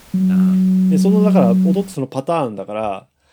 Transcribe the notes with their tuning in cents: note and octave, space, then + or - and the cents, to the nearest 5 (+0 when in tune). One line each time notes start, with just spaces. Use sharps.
F#3 +15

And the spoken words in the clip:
うん。でそのだから音ってそのパターンだから